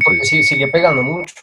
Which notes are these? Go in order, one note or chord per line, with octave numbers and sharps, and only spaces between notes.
C#7
C#7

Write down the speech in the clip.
Porque Entonces, sí, sigue pegando mucho.